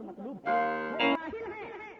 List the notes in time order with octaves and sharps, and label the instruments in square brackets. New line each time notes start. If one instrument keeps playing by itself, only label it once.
[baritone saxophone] D#2 [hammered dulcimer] F5 C6
[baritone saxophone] A#3 [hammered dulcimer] C#4 E4 C5